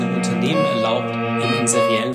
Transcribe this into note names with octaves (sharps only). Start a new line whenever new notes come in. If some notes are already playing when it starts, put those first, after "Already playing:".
Already playing: B2 F#3 A#3
C#5
A#2 A#3
D#5
C#5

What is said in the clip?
einem Unternehmen erlaubt, eben in seriellen